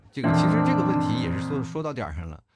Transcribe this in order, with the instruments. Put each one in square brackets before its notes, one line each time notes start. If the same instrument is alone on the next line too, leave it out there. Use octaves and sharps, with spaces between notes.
[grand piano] F2 A#2 C4 [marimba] E3 [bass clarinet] D4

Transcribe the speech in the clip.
这个其实这个问题也是说说到点上了。